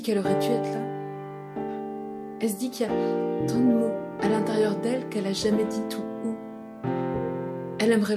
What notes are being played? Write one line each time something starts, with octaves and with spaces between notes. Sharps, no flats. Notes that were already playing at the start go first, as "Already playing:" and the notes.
D3 G3 D4 G4
A3 D4 G4
F3 A#3 D4 G4 A#4
E3 G3 A#3 D4 A4
A3 C4 E4
C3 F3 C4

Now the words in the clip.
qu'elle aurait dû être là. Elle se dit qu'il y a tant de mots à l'intérieur d'elle qu'elle a jamais dit tout haut. Elle aimerait